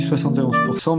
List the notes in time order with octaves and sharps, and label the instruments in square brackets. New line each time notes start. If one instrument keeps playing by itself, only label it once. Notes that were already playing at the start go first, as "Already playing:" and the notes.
Already playing: [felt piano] C#3 E3
A#3
[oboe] D5
[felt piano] G3